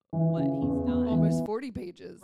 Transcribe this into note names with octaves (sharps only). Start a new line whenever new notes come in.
E3
C#3
E2
B3
E3